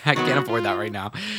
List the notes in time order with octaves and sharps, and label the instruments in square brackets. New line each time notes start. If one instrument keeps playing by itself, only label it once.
[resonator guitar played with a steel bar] D#3 F#3 B3 [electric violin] F#4
[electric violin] F4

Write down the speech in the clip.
I can't afford that right now,